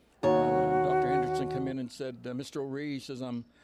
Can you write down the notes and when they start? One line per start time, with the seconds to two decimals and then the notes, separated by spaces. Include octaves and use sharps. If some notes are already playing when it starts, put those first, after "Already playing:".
0.23 D#2 F#4 C#5